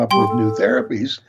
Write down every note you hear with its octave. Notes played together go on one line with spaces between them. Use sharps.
G3 G5 C6
A4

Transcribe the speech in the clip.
up with new therapies.